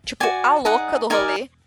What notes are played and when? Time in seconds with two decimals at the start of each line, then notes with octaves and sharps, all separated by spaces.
0.20 F#4 D5 G#5
0.65 D#4 G#4 D5 F#5
1.10 D#4 A#4 D5 G#5